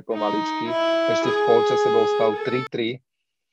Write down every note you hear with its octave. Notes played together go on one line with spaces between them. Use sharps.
D#4
E4
G#4
A4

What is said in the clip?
pomaličky. Ešte v polčase bol stav 3-3.